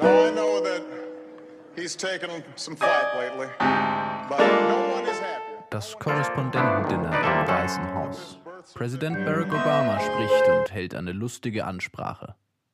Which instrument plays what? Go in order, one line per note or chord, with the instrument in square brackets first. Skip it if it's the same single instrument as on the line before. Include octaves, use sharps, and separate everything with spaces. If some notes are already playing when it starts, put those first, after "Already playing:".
[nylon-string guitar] D#4 B4 D5
[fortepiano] D5 D#5 G#5 D#6
D2 G#2 C3
G3 G#3 A#3 D4 F4 A4
A4
[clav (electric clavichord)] F3 A#3 F4 A4 D5
D3 F3 A3 B3 D4 E4
D2 D#3
D4 D#4 B4 D5
F3 G3 A#3 F4 A4 E5
F#2 C#4 A4 C5 F#5
[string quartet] G2 F#3 [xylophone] F#5 G6
[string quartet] B3 D#5 E5 [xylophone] C6 C#6 G6
[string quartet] D2 C6 G6 [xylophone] G#4 C5 G#5
[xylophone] A4 G#5 [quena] C5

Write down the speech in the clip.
Now I know that he's taken some flack lately, but no one is happier. Das Korrespondentendinner im Weißen Haus. Präsident Barack Obama spricht und hält eine lustige Ansprache.